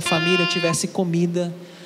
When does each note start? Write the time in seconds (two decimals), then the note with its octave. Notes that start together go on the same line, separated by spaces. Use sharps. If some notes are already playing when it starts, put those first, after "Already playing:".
0.06 F4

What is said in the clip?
família tivesse comida